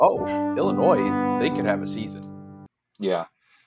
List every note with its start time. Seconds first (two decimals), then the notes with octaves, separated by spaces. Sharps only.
0.15 G2 D4
0.60 D3 G3 B3
1.06 G2
1.51 D3 G3